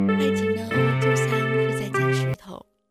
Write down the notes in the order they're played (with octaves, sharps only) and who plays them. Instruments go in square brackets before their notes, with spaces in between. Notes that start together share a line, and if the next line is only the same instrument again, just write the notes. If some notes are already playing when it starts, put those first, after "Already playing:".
Already playing: [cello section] G2
[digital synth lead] A4
[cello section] C3 [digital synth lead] A4
[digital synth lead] A4
A4
[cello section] C3 [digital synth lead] G4